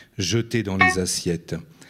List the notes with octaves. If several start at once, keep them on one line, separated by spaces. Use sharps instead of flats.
F#4